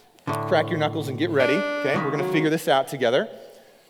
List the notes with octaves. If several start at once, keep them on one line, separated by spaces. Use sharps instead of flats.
A2 D3
D4
C#2 D#3 B5
F#3